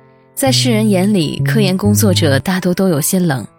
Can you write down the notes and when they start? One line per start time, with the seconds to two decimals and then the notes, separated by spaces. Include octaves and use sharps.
0.47 B2
1.39 C#3
1.85 G#2